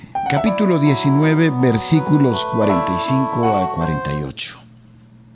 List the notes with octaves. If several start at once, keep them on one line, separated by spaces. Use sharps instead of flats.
G5
F#5
E5
E4 D5
F#3
B3
F#3
B4
A3
D5
E4 E5
A3
F#4 F#5
C5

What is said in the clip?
capítulo 19, versículos 45 al 48.